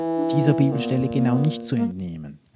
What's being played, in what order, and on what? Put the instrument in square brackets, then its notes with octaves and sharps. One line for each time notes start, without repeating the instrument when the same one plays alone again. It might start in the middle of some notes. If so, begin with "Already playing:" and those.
Already playing: [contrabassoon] E3
[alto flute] D4
C#4
B3
A#3
[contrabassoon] A#2 [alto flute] B3
[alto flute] A#3
B3
A#3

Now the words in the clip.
dieser Bibelstelle genau nicht zu entnehmen.